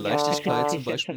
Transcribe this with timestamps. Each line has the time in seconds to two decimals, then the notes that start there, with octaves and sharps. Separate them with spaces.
0.09 D3
0.46 D3